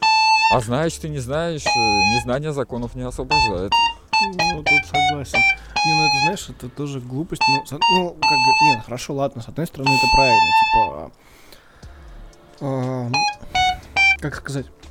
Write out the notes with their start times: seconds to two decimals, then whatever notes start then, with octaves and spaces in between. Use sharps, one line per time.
0.03 A5
1.67 G#5
3.31 A5
3.72 A#5
4.13 A5
4.40 G#5
4.67 G5
4.95 F#5
5.35 G5
5.76 G#5
7.41 A5
7.82 A#5
8.23 A5
9.87 A5
13.14 G#5
13.55 F#5
13.97 G5